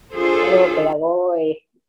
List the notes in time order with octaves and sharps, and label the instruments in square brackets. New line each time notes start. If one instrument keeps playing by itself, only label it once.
[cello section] D4 F4 G#4 A4 C5